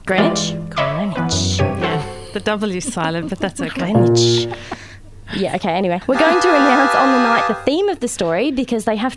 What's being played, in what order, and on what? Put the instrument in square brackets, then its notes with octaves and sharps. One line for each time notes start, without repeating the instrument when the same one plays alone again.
[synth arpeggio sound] E3 G#3 F4 G4 D5
C#5 D#5 E5 B5 C6 D6
E3 B3 B4
F#2
G2 C3 G4 C#5 D#7
F#4 A4 C5 F#5
[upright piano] A#2
[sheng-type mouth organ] G4 B4 F5 G#5 A5 D#6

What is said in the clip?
Greenwich? Greenwich. Yeah. The W's silent, but that's okay. Greenwich. Yeah, okay, anyway. We're going to announce on the night the theme of the story because they have